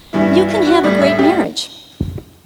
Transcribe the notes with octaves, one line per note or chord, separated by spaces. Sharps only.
G2 E3 G3 E4
E4
E4
F#4
A2 G3 D5
E5
G4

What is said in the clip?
you can have a great marriage.